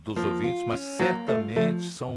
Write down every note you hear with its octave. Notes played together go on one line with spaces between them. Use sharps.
F3 A#3
F4
C#4
F#3 A#3
A3 F4
F3 A3